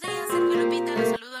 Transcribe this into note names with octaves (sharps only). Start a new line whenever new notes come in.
F#4 G#4
A#2 C4
A#3 G4
A3 A#3 G4